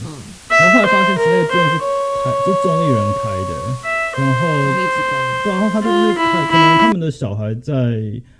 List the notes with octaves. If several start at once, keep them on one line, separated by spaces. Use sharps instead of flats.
E5
C5
A#4
C5
C#5
E5
C5
F4
E4
E4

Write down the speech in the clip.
嗯，然后后来发现，其实那个真的是台，就是中立人开的。然后中立之光哦。对啊，然后他就是开，可能他们的小孩在